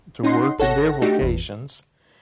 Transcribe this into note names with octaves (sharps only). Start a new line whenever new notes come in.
C#4 D#4 F#5 C6
G#1 A4 C#5 F#5 A#6
A3 D4 D#4 F#4 G4
G#1 E2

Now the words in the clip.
to work in their vocations.